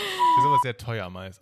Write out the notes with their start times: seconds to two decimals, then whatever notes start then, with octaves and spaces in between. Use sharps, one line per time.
0.20 B5